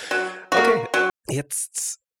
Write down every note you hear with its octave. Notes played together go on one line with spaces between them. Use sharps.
F#3
A#3 F#4
F#3